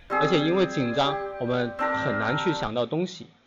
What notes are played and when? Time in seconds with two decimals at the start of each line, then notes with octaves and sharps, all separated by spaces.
0.10 G3 C4 G#4
1.06 G4
1.79 C4 D4 A#4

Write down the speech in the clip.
而且因为紧张，我们很难去想到东西，